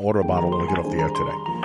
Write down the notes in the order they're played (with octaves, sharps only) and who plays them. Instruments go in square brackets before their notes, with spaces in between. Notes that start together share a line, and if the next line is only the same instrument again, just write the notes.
[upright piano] F2 D#3 A#3 D#4 G#4 [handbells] G5
[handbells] A#5
C6
G#5
[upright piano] D#3 G3 D4 G#4 C5
[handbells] A#5
C6
A#5
[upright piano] F3 A#3 [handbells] A#5